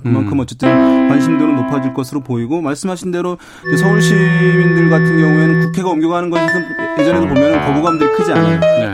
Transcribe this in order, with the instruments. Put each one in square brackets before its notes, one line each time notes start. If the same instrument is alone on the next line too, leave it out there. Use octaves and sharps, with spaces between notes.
[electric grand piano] C4 E4
[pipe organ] E3 F#4 A6
[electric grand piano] E4
A6
E4
C#5
F#2
D5
D2
E6
A4
G#4
E3
D#5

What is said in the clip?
그만큼 음. 어쨌든 관심도는 높아질 것으로 보이고 말씀하신 대로 이제 서울 시민들 같은 경우에는 국회가 옮겨가는 것에서 예전에도 보면은 거부감들이 크지 않아요. 네.